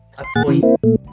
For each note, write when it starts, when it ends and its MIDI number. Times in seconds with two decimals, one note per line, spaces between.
0.24 0.33 84
0.36 0.43 46
0.36 0.43 68
0.36 0.43 78
0.36 0.43 93
0.48 0.61 49
0.48 0.61 52
0.63 0.75 58
0.63 0.75 60
0.63 0.75 64
0.84 0.96 46
0.84 0.96 57